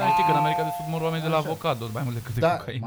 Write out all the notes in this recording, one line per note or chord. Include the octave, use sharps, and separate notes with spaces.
F5 A5